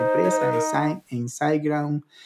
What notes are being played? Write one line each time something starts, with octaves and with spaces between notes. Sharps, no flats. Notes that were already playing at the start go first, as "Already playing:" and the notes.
Already playing: D#4 C5
C#5
C5
B4
A#4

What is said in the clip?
Empresa, en SiteGround,